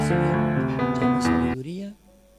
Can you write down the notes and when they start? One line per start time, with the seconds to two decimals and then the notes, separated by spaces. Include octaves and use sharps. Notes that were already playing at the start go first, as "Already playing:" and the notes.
Already playing: D2 D3
0.10 F3
0.34 D2
0.56 C3
0.79 B3
1.01 B3
1.25 E2